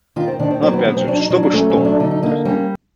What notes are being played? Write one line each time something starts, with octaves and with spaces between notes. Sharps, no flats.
D#3 F4
C4
D#3 D4
C4
F#3 C4
B3
F#3 B3
C4
F#3 D4
D#4
F#3 D4
D4
A3 C#4
C#4
F#3
D4
D3 D#4
D#4
A#3 D#4
G3 C#4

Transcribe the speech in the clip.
Но опять же, чтобы что? То есть, ну,